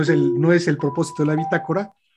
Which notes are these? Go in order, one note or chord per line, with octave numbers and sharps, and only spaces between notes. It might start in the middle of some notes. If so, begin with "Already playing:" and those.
F4
B5
G5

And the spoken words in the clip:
es, el, no es el propósito de la bitácora,